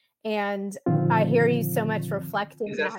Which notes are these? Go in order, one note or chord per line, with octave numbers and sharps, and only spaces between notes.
A#2 D3 D#3 F3 C4 F4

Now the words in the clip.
And I hear you so much reflecting. Is that, that.